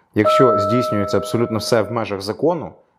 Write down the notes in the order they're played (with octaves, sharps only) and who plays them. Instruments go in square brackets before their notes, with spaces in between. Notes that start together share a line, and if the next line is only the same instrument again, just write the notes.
[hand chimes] D#5 E6